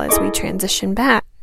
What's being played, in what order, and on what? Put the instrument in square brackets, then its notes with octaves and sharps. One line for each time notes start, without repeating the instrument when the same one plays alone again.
[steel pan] E4 G#4 A4 D#5 C#6 D6